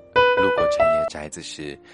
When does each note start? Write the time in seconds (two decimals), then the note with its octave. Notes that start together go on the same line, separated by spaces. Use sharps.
0.16 B4
0.37 B4
0.58 D5
0.80 E5